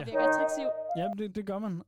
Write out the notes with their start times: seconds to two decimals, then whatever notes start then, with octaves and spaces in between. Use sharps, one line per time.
0.13 D#3 D#4 C#5
0.38 D#5
0.64 D#5
0.89 F5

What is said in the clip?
at virke attraktiv. Ja, det, det gør man.